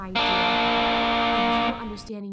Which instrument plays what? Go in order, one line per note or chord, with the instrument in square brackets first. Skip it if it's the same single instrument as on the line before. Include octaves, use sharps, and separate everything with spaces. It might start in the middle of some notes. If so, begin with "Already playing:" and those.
[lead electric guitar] A#3 D4